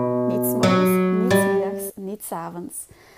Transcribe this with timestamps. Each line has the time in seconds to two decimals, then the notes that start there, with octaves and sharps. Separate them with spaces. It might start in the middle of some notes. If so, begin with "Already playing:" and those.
Already playing: B2
0.63 F#3
1.31 G3